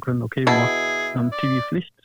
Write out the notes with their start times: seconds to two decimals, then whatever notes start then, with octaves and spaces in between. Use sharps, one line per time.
0.47 B2 E4 G#4
1.32 D5